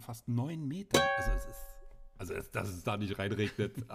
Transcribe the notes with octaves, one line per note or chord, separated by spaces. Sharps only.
C#5 G5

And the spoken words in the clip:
fast neun Metern. Also es ist, also dass es da nicht reinregnet.